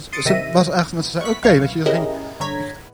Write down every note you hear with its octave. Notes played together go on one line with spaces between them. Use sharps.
C6 D#6 A6 C#7 D7
C3 D#3 E5 A#6 D#7
C#6 F#6 B6
B1 F5 C#6
C#4 E4 G4 G#4 A#4 D#5
G2 D3 C#5 A#5 G#6 B6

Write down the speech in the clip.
ze was echt, want ze zei, oké, weet je, ze ging,